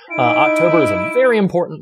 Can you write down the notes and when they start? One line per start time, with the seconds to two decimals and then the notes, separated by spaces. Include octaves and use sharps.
0.11 D#4 E4 D7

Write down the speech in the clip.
uh, October is a very important